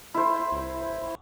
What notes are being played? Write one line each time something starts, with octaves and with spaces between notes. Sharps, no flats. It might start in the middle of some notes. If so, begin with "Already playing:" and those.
E4 C5